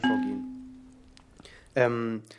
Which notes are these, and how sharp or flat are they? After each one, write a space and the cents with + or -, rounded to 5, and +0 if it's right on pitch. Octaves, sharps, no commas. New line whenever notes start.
C4 -30